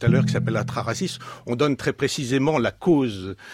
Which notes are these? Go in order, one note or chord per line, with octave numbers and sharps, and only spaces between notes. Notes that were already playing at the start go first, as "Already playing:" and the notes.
B2 E3 G#3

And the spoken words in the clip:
à l'heure, qui s'appelle Atrahasis, on donne très précisément la cause